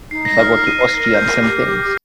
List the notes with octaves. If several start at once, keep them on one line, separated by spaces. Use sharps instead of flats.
D#4 C7
A#6
F6
C7
D#7
C7
A#4 A#6
F6
G6
A#6
G4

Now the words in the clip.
If I go to Austria, the same things.